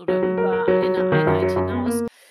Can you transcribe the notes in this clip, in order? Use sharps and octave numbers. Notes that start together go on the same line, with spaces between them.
F#3
F#3
A#4
A#4
F#3
F#3
F#3
D#3
F#2
F#3
F#2
B3
A#3